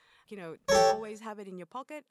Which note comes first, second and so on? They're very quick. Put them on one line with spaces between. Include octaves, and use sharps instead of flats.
C#5 A4 G4